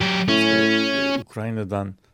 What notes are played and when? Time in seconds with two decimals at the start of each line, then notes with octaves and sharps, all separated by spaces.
0.01 F#3 G4
0.28 A2 C#4